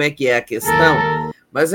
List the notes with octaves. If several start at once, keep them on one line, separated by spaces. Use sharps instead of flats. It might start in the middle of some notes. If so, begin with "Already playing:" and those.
D#2 A4 A#4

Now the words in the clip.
é que é a questão, mas